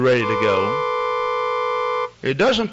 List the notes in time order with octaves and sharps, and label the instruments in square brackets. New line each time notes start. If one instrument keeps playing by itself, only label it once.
[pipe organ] A4 B4 C6 D6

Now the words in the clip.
ready to go. It doesn't